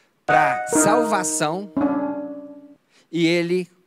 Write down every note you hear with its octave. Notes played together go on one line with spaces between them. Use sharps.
D#5 F#5
D#4 A#4
C#4 D4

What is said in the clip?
para salvação e ele